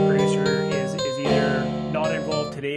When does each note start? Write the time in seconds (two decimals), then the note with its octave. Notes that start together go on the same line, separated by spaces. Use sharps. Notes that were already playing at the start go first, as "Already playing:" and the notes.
Already playing: G2 D#3 G3
0.19 B4
0.46 A#4
0.71 C#5
0.99 C5
1.25 D2 D3 F3 A3
2.04 C#5
2.32 D5